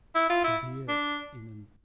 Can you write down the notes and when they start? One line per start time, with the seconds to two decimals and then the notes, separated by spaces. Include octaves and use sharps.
0.15 E4
0.30 F4
0.44 E4
0.89 D4